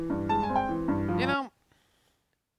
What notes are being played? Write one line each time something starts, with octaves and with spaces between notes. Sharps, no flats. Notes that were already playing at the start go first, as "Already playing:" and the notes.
Already playing: E3
G2
G#3 A5
G#5
C4
G5
E3
G2
F3